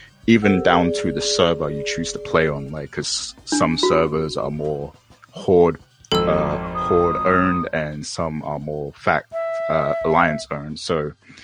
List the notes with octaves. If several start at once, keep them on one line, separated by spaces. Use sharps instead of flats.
G4 A4 A#4 C5 F#5 E6
G#4 D5
D4
F#4
G#1 F2 A4 E6
D#6
E5